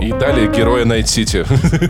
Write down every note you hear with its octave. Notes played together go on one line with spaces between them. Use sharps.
C4
C#4
D#4
C#4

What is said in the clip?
И дали героя Найт-Сити.